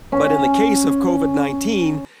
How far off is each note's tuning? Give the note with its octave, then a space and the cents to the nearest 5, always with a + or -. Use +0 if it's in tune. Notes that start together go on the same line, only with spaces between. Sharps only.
C#4 +0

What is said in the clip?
But in the case of COVID 19,